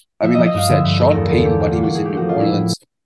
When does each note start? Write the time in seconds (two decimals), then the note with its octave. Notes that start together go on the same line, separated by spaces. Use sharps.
0.23 F3 E5
0.35 F3 D#5
0.46 D#5
0.54 G2 F5
0.68 D3 E5
0.83 G2 E5
1.00 A3
1.07 A#4
1.14 E2 A4
1.30 E2 A4
1.44 A#3 G4
1.60 A#3 F#4
1.72 G3 F4
1.83 F#4
1.91 A#3 G#4
2.05 A3 G4
2.17 F3 F#4
2.29 F4
2.36 A2 E4
2.52 A2